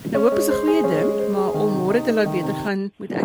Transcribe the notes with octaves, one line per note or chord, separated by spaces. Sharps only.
C#4
G#3
C5
G#4
C#4
G#3
C5
G#4
D#3
C3
D#4
A3
D#3
C3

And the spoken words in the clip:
Nou hoop is 'n goeie ding, maar om môre te laat beter gaan, moet ek